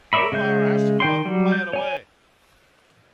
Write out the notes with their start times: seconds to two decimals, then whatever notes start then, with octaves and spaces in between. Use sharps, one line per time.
0.13 A#4 C#5 D5 E5 B5
0.32 C#3 G#3 E5 G6
1.00 D#3 G5 C6
1.25 F#3 G3
1.52 G6
1.73 C#5 G#5